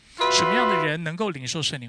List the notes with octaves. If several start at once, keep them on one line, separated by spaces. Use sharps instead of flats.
F4 F#4 B4 E5 C6